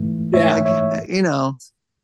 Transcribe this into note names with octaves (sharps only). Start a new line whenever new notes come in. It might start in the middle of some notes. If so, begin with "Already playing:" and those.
Already playing: G#2 E3 A3
G#2 E3 A3 C#5 E5
C#5 E5